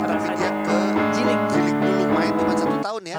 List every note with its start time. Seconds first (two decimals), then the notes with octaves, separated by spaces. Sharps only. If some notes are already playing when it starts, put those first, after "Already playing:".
Already playing: A1 G#2 G#3
0.11 A1 G#2 G#3
0.39 G#1 G#2 G#3
0.68 G#1 G#2 G#3
0.96 A2 G#3 D4
1.24 A2 G#3 D4
1.52 D2 D3 A3 D4
1.80 D2 D3 A3 D4
2.08 A1 G#2 G#3 B3 E4
2.37 A1 G#2 G#3 B3 E4
2.65 D3 A3 C#4